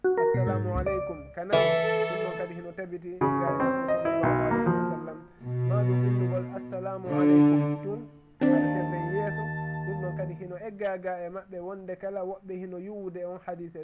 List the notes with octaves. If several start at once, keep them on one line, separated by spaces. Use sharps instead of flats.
F#4
A#4
B2
G#2
C#2
D5
E3 A4 E5
C#3
C#4
C4
D#5
E4
B1
A#3
F3
B2
D3
D#2 C4 D4 A5